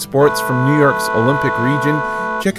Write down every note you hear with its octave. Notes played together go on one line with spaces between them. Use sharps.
A3 B4